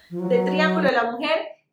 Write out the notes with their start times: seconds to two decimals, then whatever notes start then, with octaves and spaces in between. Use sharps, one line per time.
0.10 F3
0.20 F#3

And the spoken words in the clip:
de Triángulo de la Mujer?